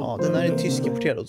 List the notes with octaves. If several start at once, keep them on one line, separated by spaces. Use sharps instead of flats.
F3 C5
C3
A#3
C3
A#3